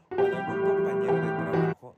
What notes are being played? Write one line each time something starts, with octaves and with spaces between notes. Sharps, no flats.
F#4
A2 G4
G3
A2
G3
G3
G3
E3 G4
A2
A2
E3 F#4